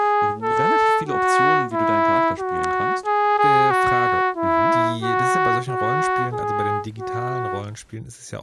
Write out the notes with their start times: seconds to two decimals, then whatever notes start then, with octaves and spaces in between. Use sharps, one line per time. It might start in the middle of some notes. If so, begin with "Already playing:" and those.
Already playing: G#4
0.42 A4
1.08 F#4
1.73 E4
2.39 F#4
3.05 G#4
3.38 G#4
3.71 F#4
4.37 E4
5.02 F#4
5.68 F#4
6.33 G#4
6.99 F#4